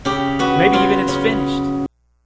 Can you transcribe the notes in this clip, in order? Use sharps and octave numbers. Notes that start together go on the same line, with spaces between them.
C#3 G4
B3 F#4
F#3 F4
C#3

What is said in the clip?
Maybe even it's finished.